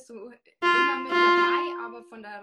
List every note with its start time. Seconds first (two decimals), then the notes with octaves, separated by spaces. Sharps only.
0.63 F4
1.11 F4